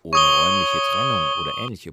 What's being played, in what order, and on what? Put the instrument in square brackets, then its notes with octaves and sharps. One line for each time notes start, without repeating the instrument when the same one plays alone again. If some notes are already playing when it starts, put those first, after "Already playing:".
[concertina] C#5 [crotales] C#6 D#6 G7